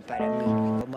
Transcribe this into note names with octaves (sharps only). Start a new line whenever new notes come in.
F#5
A3 D#5
A2